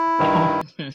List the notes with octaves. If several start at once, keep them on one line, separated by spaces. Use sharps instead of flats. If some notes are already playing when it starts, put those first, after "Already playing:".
Already playing: E4
G2 D#3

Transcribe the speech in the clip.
然后